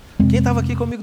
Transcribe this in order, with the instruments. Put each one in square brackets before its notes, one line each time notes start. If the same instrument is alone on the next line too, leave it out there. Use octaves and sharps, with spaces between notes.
[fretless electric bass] F2 C3 G#3 C4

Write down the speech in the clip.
Quem estava aqui comigo